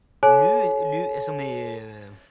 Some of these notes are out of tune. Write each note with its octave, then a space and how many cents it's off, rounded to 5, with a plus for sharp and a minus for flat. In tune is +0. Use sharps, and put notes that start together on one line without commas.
A4 -40 C#5 +0 G#5 +40